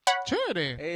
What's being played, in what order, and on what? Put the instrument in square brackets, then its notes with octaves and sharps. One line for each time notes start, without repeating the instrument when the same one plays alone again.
[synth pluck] C#5 F#5 B5